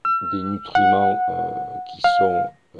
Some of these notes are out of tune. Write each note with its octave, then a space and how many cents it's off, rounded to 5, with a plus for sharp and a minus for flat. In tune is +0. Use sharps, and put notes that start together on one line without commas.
E6 +40
F#5 -15
F5 +15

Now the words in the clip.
des nutriments euh, qui sont